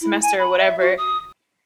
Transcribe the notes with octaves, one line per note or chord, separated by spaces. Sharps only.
E4
G#5
B5
E5
F#4
D#6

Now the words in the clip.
semester or whatever,